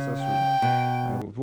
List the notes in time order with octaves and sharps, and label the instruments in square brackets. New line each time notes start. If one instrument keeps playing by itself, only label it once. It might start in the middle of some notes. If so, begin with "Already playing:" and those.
Already playing: [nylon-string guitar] C#3
[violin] G5
[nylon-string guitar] B2